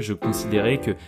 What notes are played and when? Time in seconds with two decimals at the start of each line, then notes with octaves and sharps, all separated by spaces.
0.22 A2 F3 C4 G4
0.55 F3 B3 D4 G4